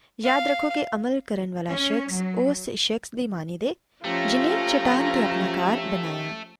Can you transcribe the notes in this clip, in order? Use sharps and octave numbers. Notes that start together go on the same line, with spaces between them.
F5
C#4
F#3
F3 A3 C#4 F4 G4 A#5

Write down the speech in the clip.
ਯਾਦ ਰੱਖੋ ਕਿ ਅਮਲ ਕਰਨ ਵਾਲਾ ਸ਼ਖਸ ਉਸ ਸ਼ਖਸ ਦੀ ਮਾਨੀ ਦੇ, ਜਿਨੇ ਚਟਾਨ ਤੇ ਆਪਣਾ ਘਰ ਬਣਾਇਆ,